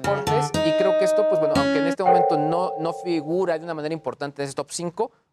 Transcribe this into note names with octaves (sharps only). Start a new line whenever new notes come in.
C#3
D3
D#4
C#4
A4 A#4 C5 C#5 F#5 G5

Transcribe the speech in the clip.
deportes, y creo que esto, pues bueno, aunque en este momento no, no figura de una manera importante en ese top 5,